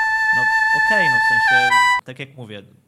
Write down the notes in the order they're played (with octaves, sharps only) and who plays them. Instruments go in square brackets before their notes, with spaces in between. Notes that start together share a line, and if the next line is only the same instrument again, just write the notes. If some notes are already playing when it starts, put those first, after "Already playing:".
Already playing: [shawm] A5
G5
B5